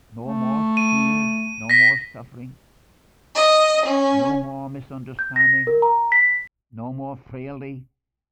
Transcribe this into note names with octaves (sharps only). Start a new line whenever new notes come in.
A3
D#7
A#6 B6
D#5
C#4
G6
A#6
A#4
A#5
B6